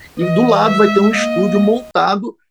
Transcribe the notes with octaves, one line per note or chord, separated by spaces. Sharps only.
E3 D#5
G#3 E5
A#3 D#5